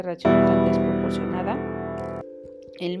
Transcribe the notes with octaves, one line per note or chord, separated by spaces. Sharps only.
E2 B2 G3 B3 E4